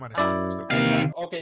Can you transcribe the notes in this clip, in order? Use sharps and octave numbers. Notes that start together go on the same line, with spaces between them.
F#2 E4 D5
C3 D#3 A#3 F5